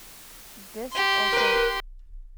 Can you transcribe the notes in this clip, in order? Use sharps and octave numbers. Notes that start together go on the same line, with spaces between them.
G4 C6
A#4 B4